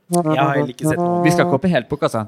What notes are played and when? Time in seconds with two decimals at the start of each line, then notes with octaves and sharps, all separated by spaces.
0.10 F3
0.24 D#3
0.39 D#3
0.53 D3
0.82 D#3
0.96 F3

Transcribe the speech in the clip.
Jeg har heller ikke sett noen. Vi skal ikke hoppe helt på kassa.